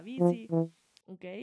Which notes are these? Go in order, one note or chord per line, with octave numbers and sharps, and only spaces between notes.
F3
E3